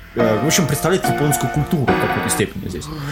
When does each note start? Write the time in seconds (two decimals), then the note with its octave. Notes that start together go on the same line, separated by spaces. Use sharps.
0.19 A#2 F3 D#5
1.04 A#2 F3 F#5
1.31 F#5
1.87 F2 D#3 F#3 F#5
2.10 F#5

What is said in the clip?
э, В общем, представляет японскую культуру в какой-то степени здесь.